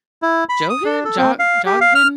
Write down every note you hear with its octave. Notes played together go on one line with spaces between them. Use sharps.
E4
B5
D#6
D4
A4
C4
F5
G4
F5
F6